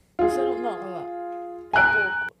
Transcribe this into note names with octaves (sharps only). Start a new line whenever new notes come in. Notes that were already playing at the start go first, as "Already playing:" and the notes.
F4 G#4
G#5 A#5 F#6 D7